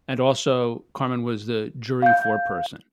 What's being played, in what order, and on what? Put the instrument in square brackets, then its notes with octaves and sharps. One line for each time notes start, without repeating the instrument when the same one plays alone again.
[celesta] F5 G6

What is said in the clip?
and also Carmen was the jury foreperson.